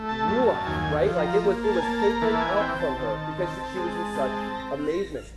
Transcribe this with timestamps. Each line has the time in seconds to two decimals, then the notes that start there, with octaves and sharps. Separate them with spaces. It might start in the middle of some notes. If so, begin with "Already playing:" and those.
Already playing: A3
0.09 A5
0.28 F#2 A5
0.47 A5
0.67 D#2 G#5
1.06 F3
1.19 A#5
1.44 A#3
1.64 A5
1.75 G#5
1.83 A#3 A5
2.02 A#5
2.22 E3 A5
2.41 G#5
2.60 C4 G5
2.80 A5
2.99 D#3
3.38 C4
3.77 G#3
4.15 C4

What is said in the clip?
ruach, right? Like it was, it was taken out from her because she was in such amazement.